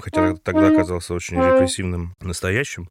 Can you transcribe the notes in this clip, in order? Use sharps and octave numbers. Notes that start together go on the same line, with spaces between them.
D#4
D#4
C4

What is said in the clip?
хотя тогда оказался очень репрессивным настоящим.